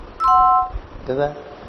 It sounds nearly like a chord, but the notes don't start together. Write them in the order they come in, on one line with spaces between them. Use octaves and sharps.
E6 C6 F#5